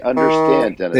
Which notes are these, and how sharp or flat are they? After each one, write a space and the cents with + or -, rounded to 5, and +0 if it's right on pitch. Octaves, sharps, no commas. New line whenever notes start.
D#3 +35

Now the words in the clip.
understand, Dennis,